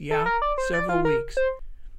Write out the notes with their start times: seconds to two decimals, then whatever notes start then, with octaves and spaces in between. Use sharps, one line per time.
0.11 A4
0.26 A#4
0.42 D5
0.58 C5
0.73 D5
0.89 F4
1.05 A#4
1.37 C5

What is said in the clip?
Yeah, several weeks.